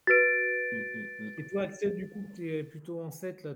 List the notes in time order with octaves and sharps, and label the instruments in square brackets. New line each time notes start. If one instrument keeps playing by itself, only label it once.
[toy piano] F#4 B4 [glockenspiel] A6 D7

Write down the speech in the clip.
Mm, mm, Et toi, Axel, du coup, tu es plutôt en 7, là.